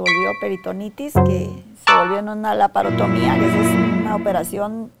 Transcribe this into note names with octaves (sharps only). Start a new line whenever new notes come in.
C#6 B6 D7
C#2 F#2 F#3 C5
A5 A#5 C#6 D6 E6 F#6
F#2 A#2 F#3 E4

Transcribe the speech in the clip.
volvió peritonitis, que se volvió en una laparotomía, que esa es una operación